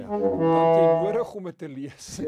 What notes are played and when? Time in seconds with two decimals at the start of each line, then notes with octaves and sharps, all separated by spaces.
0.08 G#3
0.17 G2
0.27 F#2
0.36 E3